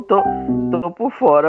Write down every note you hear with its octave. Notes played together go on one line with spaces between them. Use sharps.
G5
C2 F#5
B2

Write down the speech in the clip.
tô, tô por fora.